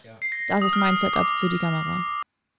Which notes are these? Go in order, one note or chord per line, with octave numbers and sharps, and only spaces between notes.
C7
A#6
D#6
F6
D6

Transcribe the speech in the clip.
Das ist mein Setup für die Kamera.